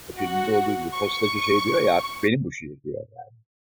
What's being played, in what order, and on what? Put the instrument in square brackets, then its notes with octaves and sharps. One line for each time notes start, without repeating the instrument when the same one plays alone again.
[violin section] F#4
C#6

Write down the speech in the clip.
filminde olduğu gibi postacı şey diyor ya artık benim bu şiir diyor yani.